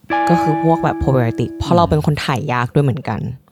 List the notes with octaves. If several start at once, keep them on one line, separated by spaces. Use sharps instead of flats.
E4 D5 G#5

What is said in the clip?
ก็คือพวกแบบโปรไบโอติกเพราะเราเป็นคนถ่ายยากด้วยเหมือนกัน